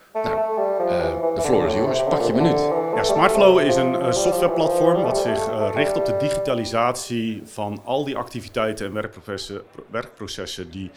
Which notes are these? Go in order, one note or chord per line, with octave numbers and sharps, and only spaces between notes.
A3
A3
G3
F3
E3
E3
E3
D3
A2
C3
C3
D3
A#2
C3
D3
E3
A3
G3
A3
C3
F3
F3
G3
F3
E3
F3
G3
A3
G3
A3
A3
G3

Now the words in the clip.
Nou, uh, de floor is yours. Pak je minuut. Ja, Smartflow is een uh, softwareplatform wat zich richt op de digitalisatie van al die activiteiten en werkprocessen, werkprocessen die